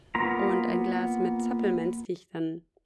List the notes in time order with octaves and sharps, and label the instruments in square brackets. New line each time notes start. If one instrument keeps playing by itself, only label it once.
[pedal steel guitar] A#3 B3 F4 A#5